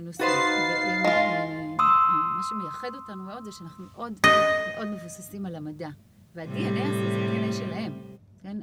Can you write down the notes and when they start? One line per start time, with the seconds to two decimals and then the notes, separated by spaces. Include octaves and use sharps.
0.19 D#4 F#4 B4 C5 F5 A6 C7
1.05 G#3 F4
1.79 C6 D#6 E6
4.24 D#5
6.47 A2 C3 G3